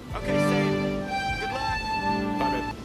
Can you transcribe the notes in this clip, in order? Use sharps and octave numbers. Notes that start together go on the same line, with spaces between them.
D3 G3 B3 D4 D5
G5
A5
A2 G3 D4
A5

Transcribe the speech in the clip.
Okay, same. Good luck. Bye, babe.